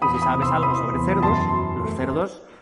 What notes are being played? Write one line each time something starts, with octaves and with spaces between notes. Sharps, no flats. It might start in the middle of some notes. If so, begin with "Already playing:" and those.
E2 B5 D#6
B5 D#6
C3
C6 E6
E3 B5 D#6
E2
B5
F#2 A5 C6
F#3
A3